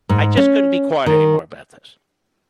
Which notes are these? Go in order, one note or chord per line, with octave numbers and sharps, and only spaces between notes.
G#2
C#4
D#3